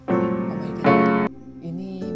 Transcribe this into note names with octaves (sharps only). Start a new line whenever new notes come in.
A#2 F#3 A3 C4
F#2 C#3 A3 C#4 F4